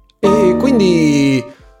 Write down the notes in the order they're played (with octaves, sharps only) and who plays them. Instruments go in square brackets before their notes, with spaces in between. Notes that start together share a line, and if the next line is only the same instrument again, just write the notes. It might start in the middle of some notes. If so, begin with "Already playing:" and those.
[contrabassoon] D#2 [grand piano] D5 A#5 D#6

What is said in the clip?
E quindi